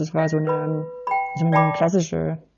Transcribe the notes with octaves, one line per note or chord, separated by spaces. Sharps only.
E5
B4 B5
G5 B5
D5 E5 G5 A5 B5 D6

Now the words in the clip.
es war so eine so eine klassische